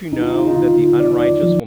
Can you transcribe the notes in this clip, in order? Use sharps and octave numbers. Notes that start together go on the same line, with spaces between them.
D#2 D#4
F4
D#4
F4
D#4
D3 F4
D#2 D5
F3